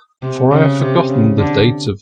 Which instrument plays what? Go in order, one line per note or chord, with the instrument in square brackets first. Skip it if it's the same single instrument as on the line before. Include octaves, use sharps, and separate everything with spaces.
[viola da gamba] C3
C#3
C3
C#3
D3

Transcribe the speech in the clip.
for I have forgotten the date of